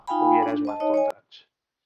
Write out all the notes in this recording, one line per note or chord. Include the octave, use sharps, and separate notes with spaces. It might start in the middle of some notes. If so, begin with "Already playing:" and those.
D#4 F4 F5 G5 G#5 B5
D4
C5 D#5 A5
D#4 C#5 D#5
C#5 D#5 G#5